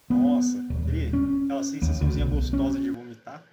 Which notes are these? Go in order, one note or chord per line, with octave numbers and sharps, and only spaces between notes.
B3
D#1
C#4
D#2
D2
B1
C#4